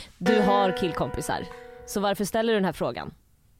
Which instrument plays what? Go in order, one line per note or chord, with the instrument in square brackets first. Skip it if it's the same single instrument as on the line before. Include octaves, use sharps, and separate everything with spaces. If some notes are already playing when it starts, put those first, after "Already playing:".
[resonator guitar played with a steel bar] B3 [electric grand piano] A#4 B4 A6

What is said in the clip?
Du har killkompisar. Så varför ställer du den här frågan?